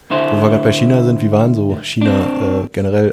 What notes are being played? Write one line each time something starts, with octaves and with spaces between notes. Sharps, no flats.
D3 E4 C5
C4 D4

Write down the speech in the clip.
wo wir gerade bei China sind, wie waren so China äh, generell?